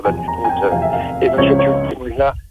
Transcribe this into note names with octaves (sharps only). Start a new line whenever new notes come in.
F1 E2 C3 F3 G#5
A#5
G#5
G5
F1 E2 C3 F3 F5
E5
F5
E5
C#2 C#3 F3 C4 C#5
C#5